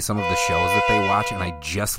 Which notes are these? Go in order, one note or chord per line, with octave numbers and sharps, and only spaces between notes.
B4 F5